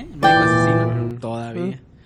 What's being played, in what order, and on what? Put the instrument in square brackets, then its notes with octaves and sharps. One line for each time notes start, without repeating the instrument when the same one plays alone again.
[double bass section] G#1 D#2 A#2 [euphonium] E3 [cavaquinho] D5 G5